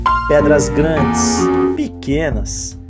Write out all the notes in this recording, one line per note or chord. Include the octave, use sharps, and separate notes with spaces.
C6 F6
G2 D3 A#4
E2 A#3 D6
C#4 F#4 D#6